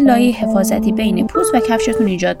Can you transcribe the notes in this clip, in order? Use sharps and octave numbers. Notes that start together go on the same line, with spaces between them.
G#3
A3
A4